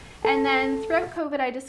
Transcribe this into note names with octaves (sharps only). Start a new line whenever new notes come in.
A4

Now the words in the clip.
And then throughout COVID, I